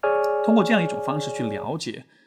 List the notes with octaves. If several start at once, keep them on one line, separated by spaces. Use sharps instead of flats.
G#4 C#5 D5 G#5 C#6 F6